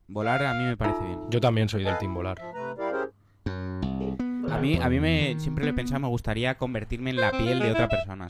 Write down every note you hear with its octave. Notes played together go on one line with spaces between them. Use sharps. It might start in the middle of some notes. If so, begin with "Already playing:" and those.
F5
D#4 F4 A4 E5 A#5 E6
A4 B4 D#5 F5 G#5 A5
E4
F3 E5
C3 A3 B4 A#5
G3 E4 G4 A#4 D5 F5
C#4 E4 G4 G#4 A#4 C5
F#2
C2
B3
D#3
E2
D#3
B3
C5
C4
F4
G#3
E4
E5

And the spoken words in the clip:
Volar a mí me parece bien. Yo también soy del Team Volar. A mí, a mí me siempre le he pensado, me gustaría convertirme en la piel de otra persona.